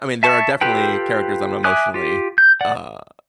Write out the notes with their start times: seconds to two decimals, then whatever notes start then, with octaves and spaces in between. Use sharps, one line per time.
0.23 E5 A5 C#6
0.61 F4 G4 A4 B4 G5
1.64 E5 G#5 D6 D#6 F#6
1.94 F4 G4
2.38 G6
2.61 D5 F#5